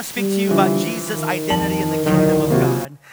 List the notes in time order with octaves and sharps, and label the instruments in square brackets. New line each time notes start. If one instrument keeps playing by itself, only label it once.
[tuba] G3
[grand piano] D3 E3 F3
[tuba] D#3
[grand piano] F2 A5 F#7
[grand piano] D1 B1 [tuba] D#3
[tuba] C3 [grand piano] A#3 F4 F#4